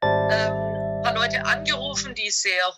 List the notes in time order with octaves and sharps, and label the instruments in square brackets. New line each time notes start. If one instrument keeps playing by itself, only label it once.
[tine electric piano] G#1 G3 A6 [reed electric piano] C5 D5 A5 [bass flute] E5